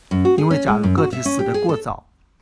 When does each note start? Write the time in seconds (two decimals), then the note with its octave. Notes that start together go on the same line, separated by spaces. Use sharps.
0.11 F#2
0.25 F#4
0.38 G#4
0.51 C#4
0.68 G#3
0.83 F#2
0.98 F#4
1.13 E5
1.25 C#4
1.39 G4
1.54 G#4
1.69 A4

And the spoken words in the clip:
因为假如个体死得过早，